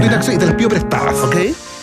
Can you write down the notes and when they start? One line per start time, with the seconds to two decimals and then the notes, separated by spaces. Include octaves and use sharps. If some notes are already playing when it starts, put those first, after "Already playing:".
Already playing: C3 F3 G#3 A#6
0.08 G#6
0.31 A#2 G#3
1.00 C#3 G#3 C#6
1.18 D#6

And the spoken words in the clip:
tienes acciones y te las pido prestadas. Ok.